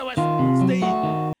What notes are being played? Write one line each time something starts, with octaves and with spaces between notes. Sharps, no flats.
D#3 F4
C3
F#3
A3 F#4
D#3